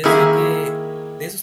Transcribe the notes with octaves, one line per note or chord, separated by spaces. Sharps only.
D#3 A#3 E4 G#4